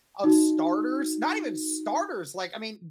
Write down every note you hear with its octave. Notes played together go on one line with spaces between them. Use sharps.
D#4 F#4